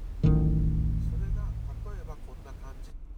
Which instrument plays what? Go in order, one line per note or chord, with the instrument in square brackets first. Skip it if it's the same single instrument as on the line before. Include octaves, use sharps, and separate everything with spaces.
[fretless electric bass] D1 A1 A2 D#3